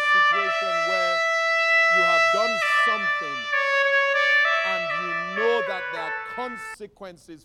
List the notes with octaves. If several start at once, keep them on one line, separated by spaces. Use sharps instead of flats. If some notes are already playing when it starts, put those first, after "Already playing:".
Already playing: D5
E5
D5
C#5
C#5
D5
E5
D5
C#5
B4
A4